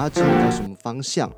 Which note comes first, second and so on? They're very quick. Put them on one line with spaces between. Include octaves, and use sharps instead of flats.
F3 D3 A#3 G4 F#4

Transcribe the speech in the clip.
它指引到什么方向？